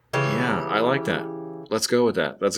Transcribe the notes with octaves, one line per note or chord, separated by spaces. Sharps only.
C#3 E3 G4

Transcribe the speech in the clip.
Yeah, I like that. Let's go with that. That's